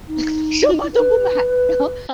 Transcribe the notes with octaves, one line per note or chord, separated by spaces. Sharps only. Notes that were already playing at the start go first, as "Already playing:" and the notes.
D#4
B4